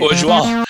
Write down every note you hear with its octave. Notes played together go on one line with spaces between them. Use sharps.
F3
A3
A#3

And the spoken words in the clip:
Ô, João,